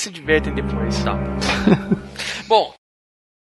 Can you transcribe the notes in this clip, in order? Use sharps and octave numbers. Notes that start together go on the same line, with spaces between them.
C#2 G3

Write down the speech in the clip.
se divertem depois. Tá bom. bom,